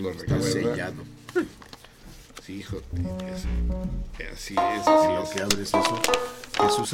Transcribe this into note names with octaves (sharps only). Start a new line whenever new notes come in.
A#2 D3
F2
F#3
A#1
F#3
F1
F4
D#4
E4
B3
G#4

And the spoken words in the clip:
lo Está recuerda. sellado. Sí, hijo, es- así es, así en lo que abres eso. Jesús